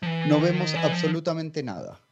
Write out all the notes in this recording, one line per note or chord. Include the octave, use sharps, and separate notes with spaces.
F3
E3
D#3
E3
F3